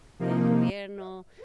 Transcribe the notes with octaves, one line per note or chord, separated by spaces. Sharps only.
C3 F3 A#3 D#4